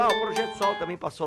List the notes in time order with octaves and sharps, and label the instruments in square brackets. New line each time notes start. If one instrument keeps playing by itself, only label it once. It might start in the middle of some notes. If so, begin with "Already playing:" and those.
Already playing: [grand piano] G#3 A3
[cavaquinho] A4
G5
G#4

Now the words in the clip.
Ah, o Projeto Sol também passou